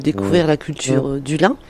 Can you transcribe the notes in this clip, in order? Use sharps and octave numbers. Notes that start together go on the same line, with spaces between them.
G2
C3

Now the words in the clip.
découvrir la culture du lin.